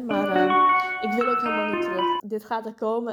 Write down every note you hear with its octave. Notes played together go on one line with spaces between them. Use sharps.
D4
F#4
C#6
F#5
E6
D#4
F4
B5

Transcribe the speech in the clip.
Maar uh, ik wil ook helemaal niet terug. Dit gaat er komen.